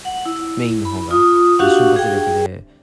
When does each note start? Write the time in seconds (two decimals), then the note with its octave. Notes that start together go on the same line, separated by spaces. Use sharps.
0.05 F#5
0.26 E4
0.85 B5
1.11 F4 D#6
1.59 D4 F#4 G4 F5 F#5 C#6
1.96 G#4 G5